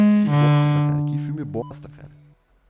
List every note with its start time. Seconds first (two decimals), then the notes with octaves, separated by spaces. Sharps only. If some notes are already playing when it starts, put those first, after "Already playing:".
Already playing: G#3
0.31 D3